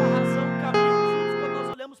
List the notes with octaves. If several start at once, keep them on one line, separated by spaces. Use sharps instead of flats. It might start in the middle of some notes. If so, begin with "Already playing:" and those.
Already playing: C3 F3 A#3 C5
G#4